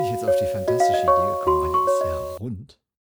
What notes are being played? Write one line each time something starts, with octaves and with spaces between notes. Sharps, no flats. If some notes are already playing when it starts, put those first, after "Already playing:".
Already playing: F#4 F5
C#5
F#4 D#5
F5
D#5
C#5 C#6
F#4 C6
C#6
C#5
D#5